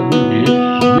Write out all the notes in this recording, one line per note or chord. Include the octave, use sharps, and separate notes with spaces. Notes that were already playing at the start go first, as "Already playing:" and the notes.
Already playing: F#3 E4
B3
B3
B3